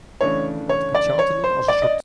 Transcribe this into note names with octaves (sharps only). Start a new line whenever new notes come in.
C#3 E3 A3 D4 C#5
C#5
D5
C#5
C5
D5
D#5